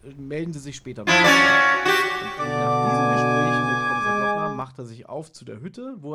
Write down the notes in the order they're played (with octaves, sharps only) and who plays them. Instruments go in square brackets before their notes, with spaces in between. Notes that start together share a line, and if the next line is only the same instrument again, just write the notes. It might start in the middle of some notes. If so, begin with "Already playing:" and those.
[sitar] F3 E4 F4
C#4 F#4 D5
F#4 G4
[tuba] B2 [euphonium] D3 [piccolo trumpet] D5 [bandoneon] D6
[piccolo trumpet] G#5
[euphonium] G#3